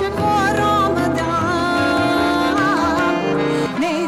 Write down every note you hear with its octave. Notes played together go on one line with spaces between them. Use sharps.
E2 C3 E3 A3
E3 A3 D4
D3 G3 D4 G4 A#4